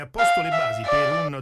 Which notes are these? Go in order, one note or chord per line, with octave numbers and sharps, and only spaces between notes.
F5
E5
D5